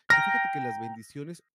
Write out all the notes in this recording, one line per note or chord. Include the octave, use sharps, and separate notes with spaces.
G5 A#5 F6 A#6